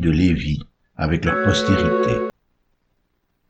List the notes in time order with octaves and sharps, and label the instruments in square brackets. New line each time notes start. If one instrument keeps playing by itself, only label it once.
[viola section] A3 F#4 [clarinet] B4 [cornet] C#5 [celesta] E6 G#6 C#7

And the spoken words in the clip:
de Lévi, avec leur postérité.